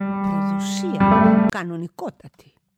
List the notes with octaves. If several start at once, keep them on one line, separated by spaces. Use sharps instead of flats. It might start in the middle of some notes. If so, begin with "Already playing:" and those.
Already playing: G3
G3
A3